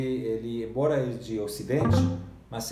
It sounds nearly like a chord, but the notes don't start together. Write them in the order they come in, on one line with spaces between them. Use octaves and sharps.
A#2 A#3 G2 F3 C4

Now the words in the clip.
ele, embora ele de Ocidente, mas